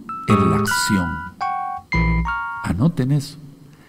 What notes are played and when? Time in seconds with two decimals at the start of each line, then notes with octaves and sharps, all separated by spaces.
0.09 E6
0.29 A2 G#3 G4 C#6 D#6 E6
0.68 B5 F6 F#6
1.41 F#5 G5 C#6
1.92 A#1 E3 B5 C7
2.25 A#5 C#6 F6